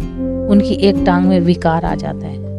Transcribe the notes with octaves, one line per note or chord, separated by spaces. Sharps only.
C4
C#4